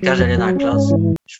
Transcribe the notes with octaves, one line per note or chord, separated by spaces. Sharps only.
F#3
F2
F#3
C#4
G#2
E3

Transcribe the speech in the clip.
quand j'allais dans la classe, je